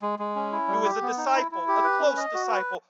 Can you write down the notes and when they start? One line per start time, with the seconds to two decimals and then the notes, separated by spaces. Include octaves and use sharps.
0.02 G#3
0.19 G#3
0.36 C#4
0.52 E4
0.68 G3
0.85 G4
1.02 B3
1.18 D#4
1.35 E4
1.51 E4
1.68 G4
1.84 B4
2.00 C#4
2.17 D#5
2.34 F#4
2.50 B4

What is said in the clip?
who is a disciple, a close disciple,